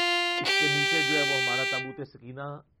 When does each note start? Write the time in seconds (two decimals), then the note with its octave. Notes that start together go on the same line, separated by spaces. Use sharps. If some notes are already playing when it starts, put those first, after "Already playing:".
Already playing: F4
0.45 G4